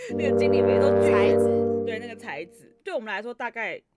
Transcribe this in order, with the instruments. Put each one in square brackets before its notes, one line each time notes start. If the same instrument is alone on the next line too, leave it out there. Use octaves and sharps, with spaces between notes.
[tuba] G2 [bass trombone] A#3